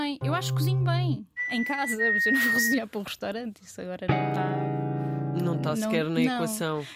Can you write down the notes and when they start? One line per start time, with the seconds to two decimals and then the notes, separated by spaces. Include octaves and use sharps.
0.21 C3
1.37 B6
1.99 A#6
4.09 C#3 E3 G3 D#4 G#4 F#5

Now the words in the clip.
bem. Eu acho que cozinho bem em casa, você não vou cozinhar para um restaurante, isso agora não está não está sequer na não, equação.